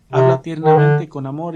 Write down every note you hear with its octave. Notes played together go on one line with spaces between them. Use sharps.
C3
D#3
D3